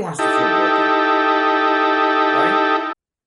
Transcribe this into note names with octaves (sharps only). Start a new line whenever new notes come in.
D#4 E4 G4 A4